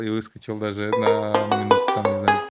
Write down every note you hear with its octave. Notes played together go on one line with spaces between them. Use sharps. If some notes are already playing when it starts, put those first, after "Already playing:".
B4
A#4
F3
F#4
B4
G4
C#5
G#4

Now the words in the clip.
и выскочил даже на минуту, там, не знаю,